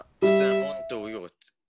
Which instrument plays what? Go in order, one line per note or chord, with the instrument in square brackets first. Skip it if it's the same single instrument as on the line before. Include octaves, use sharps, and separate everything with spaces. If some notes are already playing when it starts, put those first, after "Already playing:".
[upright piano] G3 [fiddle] E5